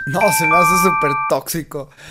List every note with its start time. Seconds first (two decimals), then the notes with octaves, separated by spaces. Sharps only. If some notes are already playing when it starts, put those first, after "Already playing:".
Already playing: G6
0.21 A5 D7
0.44 D7
0.51 D6